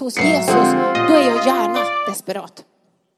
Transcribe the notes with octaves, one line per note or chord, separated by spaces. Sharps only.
G#2 F#3 B4 E5 C7 C#7
D3 F3 G#3 C4 F4 G4 F#5
A#2 C#4 D#5
F4
D5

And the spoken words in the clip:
hos Jesus. Då är jag gärna desperat.